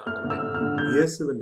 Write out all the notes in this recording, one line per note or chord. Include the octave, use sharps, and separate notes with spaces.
A3 F6
D3
E6
D3
F6
D3
D3 G6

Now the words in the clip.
ஆண்டவரே. இயேசுவின்